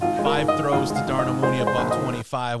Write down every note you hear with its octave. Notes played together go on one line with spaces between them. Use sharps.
G#1 F4
G#3
A#4
G#2
D#5
G#2
G#1 F5
G#3
F5
G#1
D#5
G#2
G#3 C5
G#3
C5
A#1
D#5
D#3